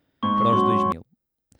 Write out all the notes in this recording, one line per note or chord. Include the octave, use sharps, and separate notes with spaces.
G#2 C#6
C#6
F#3 C#4 F#4 C6